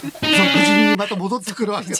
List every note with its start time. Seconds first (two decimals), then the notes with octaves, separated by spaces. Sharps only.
0.23 D#4
0.33 D4
0.43 C#4
0.54 D4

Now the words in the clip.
俗人にまた戻ってくるわけ。